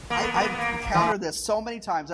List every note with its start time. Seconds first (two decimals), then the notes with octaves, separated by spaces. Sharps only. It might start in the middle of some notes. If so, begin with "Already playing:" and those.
0.10 A#3
0.22 B3
0.35 A#3
0.41 B3
0.58 A#3
0.94 E3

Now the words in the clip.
I, have encountered this so many times.